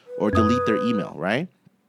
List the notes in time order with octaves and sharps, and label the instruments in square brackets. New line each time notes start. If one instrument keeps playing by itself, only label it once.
[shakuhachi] B4
[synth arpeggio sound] F#2 A3 [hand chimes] D#6 G#6